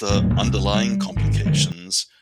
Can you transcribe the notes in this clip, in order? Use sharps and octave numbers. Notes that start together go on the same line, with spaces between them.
D#1 A2 F#3 A#3
C2
G3
G#1 D3 D#3
D3 D#3 F3 G#3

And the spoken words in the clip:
the underlying complications,